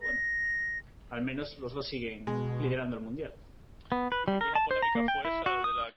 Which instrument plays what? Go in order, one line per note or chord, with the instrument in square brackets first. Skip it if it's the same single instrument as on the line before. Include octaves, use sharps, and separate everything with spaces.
[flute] A#6
[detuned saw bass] B2 [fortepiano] G#3
[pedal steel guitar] B3
B4
G3
A#4
A5
C5
A#5
A#3
G5
E4
F#4
D#6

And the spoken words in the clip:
bueno, al menos los dos siguen liderando el mundial. Sí, porque una polémica fue esa de la